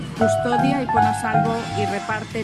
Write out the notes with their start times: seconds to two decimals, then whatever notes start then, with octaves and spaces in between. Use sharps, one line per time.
0.21 G#2 E5 F#5
0.52 G#5
0.58 D#3 F#3 B3 F5 G5
0.89 A5
0.97 G#2 F#5 G#5
1.24 F#5
1.34 D#3 G3 F5 G5
1.71 G#2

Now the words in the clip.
Custodia y pone a salvo y reparte